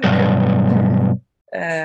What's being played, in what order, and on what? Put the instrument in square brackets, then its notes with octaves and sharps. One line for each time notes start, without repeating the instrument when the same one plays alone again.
[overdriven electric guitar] B1 G2